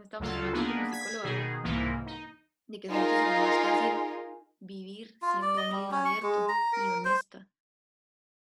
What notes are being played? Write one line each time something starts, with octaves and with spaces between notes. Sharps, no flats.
D2 C#3 F#3 F4 A4
A#3 B3 D4 D#4 G#4
G#6 B6
B2 D#3 D#4 G#4
C2 G#2 C3 E3 A#3
D#4
D#4 F4 G#4 A#4
F4
D5
D#5
G3
C#4
C#6
G#3
A#5
A#4
C5